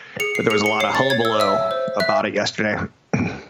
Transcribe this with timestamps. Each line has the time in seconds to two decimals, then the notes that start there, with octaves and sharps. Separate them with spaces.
0.20 G#4 C#7
0.35 C7
0.50 G#4 C#7
0.66 C#7
0.80 C#5 C7
0.95 A6
1.10 C#5 G#6
1.25 E6
1.40 E5 E6
1.71 C5
2.00 E5 F#6